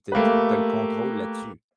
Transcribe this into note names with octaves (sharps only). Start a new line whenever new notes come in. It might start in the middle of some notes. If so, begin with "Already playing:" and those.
A3 A#3 G4 B4